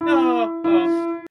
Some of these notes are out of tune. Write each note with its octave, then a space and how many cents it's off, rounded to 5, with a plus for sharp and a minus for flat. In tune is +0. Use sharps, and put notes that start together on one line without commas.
E4 +20
E4 +35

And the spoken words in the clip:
Oh, oh.